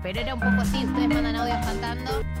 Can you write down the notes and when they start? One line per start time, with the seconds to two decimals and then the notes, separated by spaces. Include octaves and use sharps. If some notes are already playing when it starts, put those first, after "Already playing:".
0.17 D#5
0.42 G3
0.74 C4
0.95 D4
1.11 D#5
1.39 A3
1.51 A#5
1.68 G4
2.08 A4